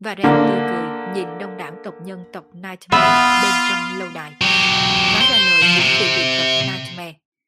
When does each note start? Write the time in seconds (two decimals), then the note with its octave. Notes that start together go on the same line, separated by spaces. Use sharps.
0.24 D3 A#3
2.92 B3 F4 E5
4.42 F#3 G4
5.21 C5
5.62 F3
5.79 C3